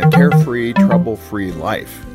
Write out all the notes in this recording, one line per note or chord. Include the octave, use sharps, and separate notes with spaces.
D#3
D#3
F3
D#3
G3
F3